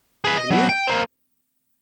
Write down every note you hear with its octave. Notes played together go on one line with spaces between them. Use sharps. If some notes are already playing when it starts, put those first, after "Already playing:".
G#4 B4
D#5
F#3 B3
G5
A#3 C4